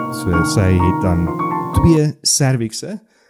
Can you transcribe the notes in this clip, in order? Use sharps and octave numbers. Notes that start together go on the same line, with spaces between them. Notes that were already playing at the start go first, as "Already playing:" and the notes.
Already playing: A#3 D#4 C#6 F6
D#3 C#6 F6
D#3 A#5 C#6
F3 C6
C#6
A5 C6
C4 A#5 C#6